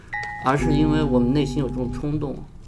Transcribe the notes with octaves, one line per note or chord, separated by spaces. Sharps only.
G#5 A#6 B6
G1 C#3 B3 G4 G#5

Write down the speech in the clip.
而是因为我们内心有这种冲动，